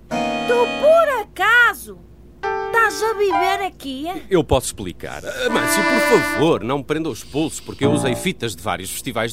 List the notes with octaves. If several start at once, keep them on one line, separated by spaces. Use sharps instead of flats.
D#3 A#3 B3 C#4 D#5
G4 A4
F5 G5 B5
D4 E4 D5
A#1